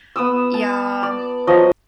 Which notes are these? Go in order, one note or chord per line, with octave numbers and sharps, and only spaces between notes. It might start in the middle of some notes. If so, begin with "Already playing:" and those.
B3 D#6 E6
A5
D5
F3 F#3 D#5